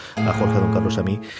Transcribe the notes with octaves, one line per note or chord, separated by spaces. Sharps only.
A2 G#4 F5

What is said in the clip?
a Jorge, Don Carlos, a mí,